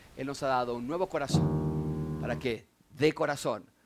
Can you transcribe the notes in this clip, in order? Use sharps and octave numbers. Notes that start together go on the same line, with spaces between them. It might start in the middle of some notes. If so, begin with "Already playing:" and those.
G1 D#2